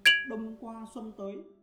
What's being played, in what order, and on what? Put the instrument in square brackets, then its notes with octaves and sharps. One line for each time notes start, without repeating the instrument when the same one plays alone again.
[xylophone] G#6 D7 F7 F#7